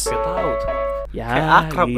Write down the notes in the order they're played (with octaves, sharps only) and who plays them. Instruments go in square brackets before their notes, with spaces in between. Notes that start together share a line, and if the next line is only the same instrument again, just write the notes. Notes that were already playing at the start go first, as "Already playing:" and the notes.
[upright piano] A4 C#5
C#5 E5
C#5 E5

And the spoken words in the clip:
kayak tahu tuh Ya kayak akrab ya.